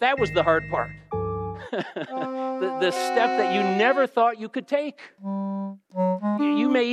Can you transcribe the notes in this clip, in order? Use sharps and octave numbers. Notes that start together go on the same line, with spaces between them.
A#1 G#2 D#3 A#6 C7 E7
C#2 G2 F3 A4 G#5 D6
C4
F#4
G3
F#3
G#3
D4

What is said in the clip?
that was the hard part. the, the step that you never thought you could take. You may